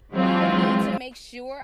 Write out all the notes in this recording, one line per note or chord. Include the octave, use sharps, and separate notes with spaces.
E3 F#3 G#3 C4 F4